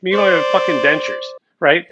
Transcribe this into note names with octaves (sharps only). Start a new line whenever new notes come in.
C5 D5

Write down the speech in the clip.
Meanwhile, you have fucking dentures, right?